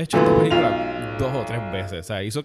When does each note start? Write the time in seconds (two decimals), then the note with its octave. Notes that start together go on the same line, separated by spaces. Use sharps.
0.13 A#2 D3 E3 F#3 A3 B3
0.50 B1 F4 F7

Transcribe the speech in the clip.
hecho esta película dos o tres veces. O sea, hizo